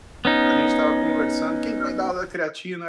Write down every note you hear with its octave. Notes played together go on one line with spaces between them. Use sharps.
B3 C#4 D#4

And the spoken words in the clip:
a gente estava conversando. Quem vai dar aula da creatina?